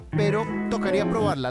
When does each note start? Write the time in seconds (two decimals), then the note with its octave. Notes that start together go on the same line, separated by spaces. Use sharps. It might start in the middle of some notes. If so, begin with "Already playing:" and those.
0.13 D#3 F#3
0.29 A4 B4
0.47 G#3 E4 F#4
0.82 C4 D4 F#4 C#5 E5
0.98 F3 C4 E4 G#4
1.17 G2 D3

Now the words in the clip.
pero tocaría probarla.